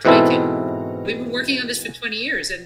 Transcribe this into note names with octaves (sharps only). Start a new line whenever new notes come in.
G#2 B2 E3 C4 E4 A4